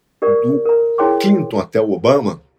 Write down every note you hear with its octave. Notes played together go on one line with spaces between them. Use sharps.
G4 A#4 D5
A#4 A#5
E4 G#4 C#5 G5 C6 D6